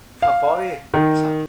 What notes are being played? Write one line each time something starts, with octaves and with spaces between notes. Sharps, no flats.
F5
D#3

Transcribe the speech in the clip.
fra forrige, altså